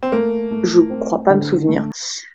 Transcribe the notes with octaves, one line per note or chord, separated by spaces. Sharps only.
C4
A3 A#3
A3
C4
D3
A3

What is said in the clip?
je crois pas me souvenir.